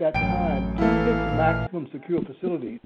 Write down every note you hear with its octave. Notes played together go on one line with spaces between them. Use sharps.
A1 F#2 G5 D7
E3 A3 A#3 E4 F5
A#2 E3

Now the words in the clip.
that time six maximum secure facilities.